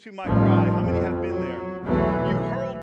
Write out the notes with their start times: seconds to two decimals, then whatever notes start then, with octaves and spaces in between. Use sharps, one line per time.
0.24 A1 G2 D#3 F3
0.82 F2 B2
1.30 F#3
1.85 B1 E2 B2 E3 F#3 A3
2.32 E3